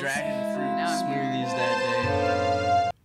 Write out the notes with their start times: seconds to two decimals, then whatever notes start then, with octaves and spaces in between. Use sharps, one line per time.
0.15 G#3 E4 D#5 E5 A5
0.54 C4 F#4 F5
1.39 B3 C5 A5 E7
2.03 F#2 A2 F#3 D4 A4 C#5 F5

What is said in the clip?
dragon fruit Now I'm here. smoothies that day.